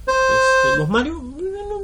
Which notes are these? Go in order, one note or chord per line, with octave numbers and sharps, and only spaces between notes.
C5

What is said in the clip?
Este, los Mario, yo